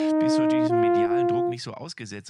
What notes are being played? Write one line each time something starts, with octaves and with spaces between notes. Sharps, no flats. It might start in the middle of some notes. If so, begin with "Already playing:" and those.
Already playing: D#4
F4
F4